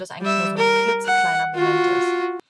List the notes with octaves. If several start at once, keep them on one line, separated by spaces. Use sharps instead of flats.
G3 E5
A#4
F#5
F4 F#4